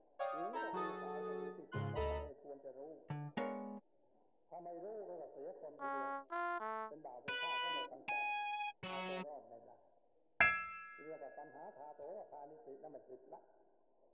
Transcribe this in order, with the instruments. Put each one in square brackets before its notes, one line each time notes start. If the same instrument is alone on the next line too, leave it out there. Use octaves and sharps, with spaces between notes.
[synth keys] C#5 D5 F5 G5 D#6
E4 A4 A#5 G6
F#3 F#4 G#4 A4 D#6 A6
G#2 C#3 G#3 F4 C6 F#6
D2 A4 D#5 A#5 B5
[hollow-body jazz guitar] D3
G#3 B3 D4 A#4 C#5 F5
[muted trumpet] C#4
F4
A3
[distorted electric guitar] B4
G#5
F#3
[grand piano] E6 G#6 C7 D7 E7